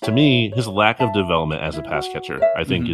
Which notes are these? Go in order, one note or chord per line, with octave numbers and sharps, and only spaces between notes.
E4 C#5 G5
C#5
E5 A5
E4
F#4
A#4 C#5 E5